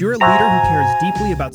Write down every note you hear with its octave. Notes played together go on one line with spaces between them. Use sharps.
F#4 C5 E5 G#5 A#5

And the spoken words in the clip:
you're a leader who cares deeply about